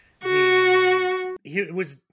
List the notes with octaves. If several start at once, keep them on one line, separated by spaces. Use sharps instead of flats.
F#4